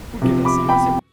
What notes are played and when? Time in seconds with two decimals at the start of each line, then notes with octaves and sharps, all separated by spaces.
0.21 C3 F3
0.45 B5 D6
0.69 G5 B5